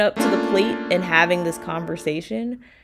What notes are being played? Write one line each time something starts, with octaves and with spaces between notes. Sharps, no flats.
A3 A#3 C#4 D4 F4